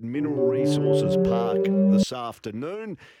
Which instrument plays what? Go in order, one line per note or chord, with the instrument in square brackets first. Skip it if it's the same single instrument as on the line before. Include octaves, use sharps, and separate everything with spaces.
[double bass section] B2 [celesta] D4
[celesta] G4 C#5
[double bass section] D3 [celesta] D4
[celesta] G4 C#5
[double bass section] F#3 [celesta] G4
[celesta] A#4 C#5
[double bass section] G3 [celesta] G4
[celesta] A#4 C#5